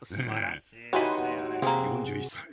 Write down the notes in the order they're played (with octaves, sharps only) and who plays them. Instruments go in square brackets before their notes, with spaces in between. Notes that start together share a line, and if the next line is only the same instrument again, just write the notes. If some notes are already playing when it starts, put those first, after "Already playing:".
[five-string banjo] E3 B5 [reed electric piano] D#4 G4 C#5 [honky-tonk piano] F#4 C6 D#7
[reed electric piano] C3 G#4 [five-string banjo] A#3 C4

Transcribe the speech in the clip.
素晴らしいですね、あれ。41歳。